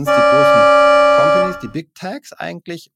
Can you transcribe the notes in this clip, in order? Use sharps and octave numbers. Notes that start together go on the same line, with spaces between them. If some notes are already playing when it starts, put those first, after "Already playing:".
C#4 D5